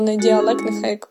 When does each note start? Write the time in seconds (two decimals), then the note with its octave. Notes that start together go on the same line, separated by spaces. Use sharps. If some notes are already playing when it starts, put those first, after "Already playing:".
0.19 G#3 F#4 A4
0.39 C#4 E4 G#4
0.59 G#3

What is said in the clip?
не діалектних, а як